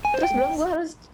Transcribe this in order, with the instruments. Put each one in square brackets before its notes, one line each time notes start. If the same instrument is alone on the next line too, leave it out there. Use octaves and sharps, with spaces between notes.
[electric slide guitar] G#5
C5
G5